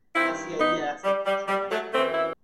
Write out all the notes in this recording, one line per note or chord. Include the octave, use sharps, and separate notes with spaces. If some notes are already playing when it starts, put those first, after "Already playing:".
G2 D#3 C4 E4
B3 D#4
G3
G3
G3
F#3 A3
F#2 E3 A3 C4
E4